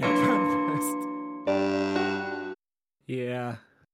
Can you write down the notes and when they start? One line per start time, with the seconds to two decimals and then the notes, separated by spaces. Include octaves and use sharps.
0.03 E3 F#3 A#3 D4 C6 C#7
1.47 G2 D5
1.96 F#4 F#6